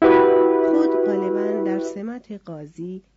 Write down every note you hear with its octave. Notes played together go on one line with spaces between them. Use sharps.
E4 F#4 G4 B4